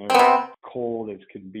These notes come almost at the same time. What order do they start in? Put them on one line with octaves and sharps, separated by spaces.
C4 B3 C3